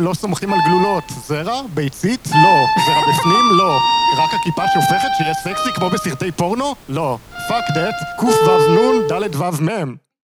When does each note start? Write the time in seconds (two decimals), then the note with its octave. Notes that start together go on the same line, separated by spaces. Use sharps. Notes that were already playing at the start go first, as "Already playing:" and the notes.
0.49 A5
2.33 A5
2.78 A#5
3.24 D6
3.70 A#5
4.60 G5
5.52 D#5
7.34 F5
8.27 A4